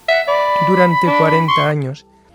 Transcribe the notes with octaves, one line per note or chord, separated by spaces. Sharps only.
E5 F#5
D5 B5
D4
C6 C#6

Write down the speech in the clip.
Durante cuarenta años,